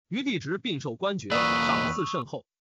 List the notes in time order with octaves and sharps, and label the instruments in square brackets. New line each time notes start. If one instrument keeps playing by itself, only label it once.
[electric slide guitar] E2 A#3 D5 [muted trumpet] B4 [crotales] C#6 D#6 E6